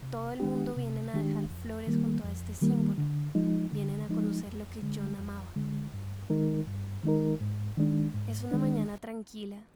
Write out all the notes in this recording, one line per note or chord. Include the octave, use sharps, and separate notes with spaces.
C3
D#3 G#3 D4 G4
C3
D#3 G#3 D4 G4
F2
D#3 G3 A#3
F2
D#3 G3 A#3
D3
F3 G#3 D#4
D3
F3 G#3 D#4
F2
D3 G#3
F2
D3 G#3
G2
D#3 G#3 D#4 A#4
G2
D#3 G#3 D#4 A#4
G#2
D#3 G#3 D4
G#2
D#3 G#3 D4